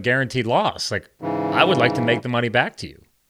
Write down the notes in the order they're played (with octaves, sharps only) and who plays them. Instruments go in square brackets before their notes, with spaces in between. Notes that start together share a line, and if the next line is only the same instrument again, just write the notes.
[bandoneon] G#2 C#3 E3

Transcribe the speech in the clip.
guaranteed loss. Like I would like to make the money back to you.